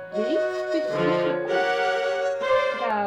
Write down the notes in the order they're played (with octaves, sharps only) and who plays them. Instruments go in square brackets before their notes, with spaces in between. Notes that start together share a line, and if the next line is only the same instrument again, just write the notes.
[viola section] F#4 [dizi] D#5
[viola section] D3 F3
[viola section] G4 A#4 F#5 [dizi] C#5
[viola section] C5 D5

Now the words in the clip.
bem específico para